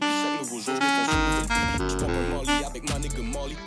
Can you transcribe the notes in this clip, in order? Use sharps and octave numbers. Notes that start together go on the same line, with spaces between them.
D4
C3
C#4
D#3
A#3
F#2
F2
D4